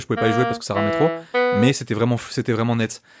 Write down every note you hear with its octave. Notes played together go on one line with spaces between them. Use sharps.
A#3
E3
B3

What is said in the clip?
je pouvais pas y jouer parce que ça ramait trop, mais c'était vraiment c'était vraiment net.